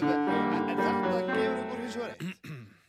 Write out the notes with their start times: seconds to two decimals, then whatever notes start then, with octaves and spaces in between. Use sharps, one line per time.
0.02 D3
0.27 G3 A#3
0.53 D3
0.78 G3 A#3
1.03 F#3
1.28 A3 C4